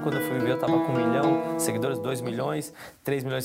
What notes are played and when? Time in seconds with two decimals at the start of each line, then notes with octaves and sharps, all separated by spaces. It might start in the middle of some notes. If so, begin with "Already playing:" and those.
Already playing: D#3 A#3
0.12 B4
0.40 E4
0.67 E3
0.95 A#3
1.23 E3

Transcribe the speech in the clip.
Quando eu fui ver, eu tava com um milhão de seguidores, dois milhões, três milhões